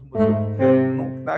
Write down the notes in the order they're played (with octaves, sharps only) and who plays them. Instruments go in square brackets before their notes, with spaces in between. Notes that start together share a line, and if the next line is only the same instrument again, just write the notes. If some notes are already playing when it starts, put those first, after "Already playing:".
[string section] G#2 [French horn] A3
[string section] C3 [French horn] C4